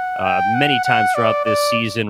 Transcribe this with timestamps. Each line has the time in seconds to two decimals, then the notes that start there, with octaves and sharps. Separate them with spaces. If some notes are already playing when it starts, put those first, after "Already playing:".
Already playing: F#5
0.24 G5
0.54 F#5
0.85 F#5
1.15 D5
1.45 D5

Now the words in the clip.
uh, many times throughout this season.